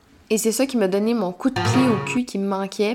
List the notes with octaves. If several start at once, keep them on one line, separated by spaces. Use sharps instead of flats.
F3
A#2
C#3